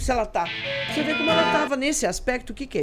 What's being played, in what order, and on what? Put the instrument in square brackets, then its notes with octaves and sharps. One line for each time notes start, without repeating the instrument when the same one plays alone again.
[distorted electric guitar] A2 A3
[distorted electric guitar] C3 A3 [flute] C#5
[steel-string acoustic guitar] A#3 [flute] E5
[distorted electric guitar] B4 [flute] F6
[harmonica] F3 B3 [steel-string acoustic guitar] G#3 E4 G#4 [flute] A5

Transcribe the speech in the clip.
se ela tá. Pra você ver como ela tava nesse aspecto, o que, que é?